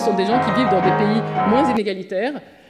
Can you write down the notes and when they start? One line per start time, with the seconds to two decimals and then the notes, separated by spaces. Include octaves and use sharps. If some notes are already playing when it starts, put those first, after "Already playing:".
Already playing: G#2 F#3 A#3 C#4 G#5
0.31 F#1 F#2 D#3 F#5
0.48 D#5
0.67 F#5
0.83 G#2 D#3 G#3 C#4 F#5
1.35 F#1 F#2 F#3 F#5
1.52 G#5